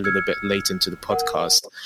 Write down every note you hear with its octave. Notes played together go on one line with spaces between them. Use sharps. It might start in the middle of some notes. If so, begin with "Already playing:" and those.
E6 F6 G#6 C#7
A#4 F#5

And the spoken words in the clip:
little bit later into the podcast.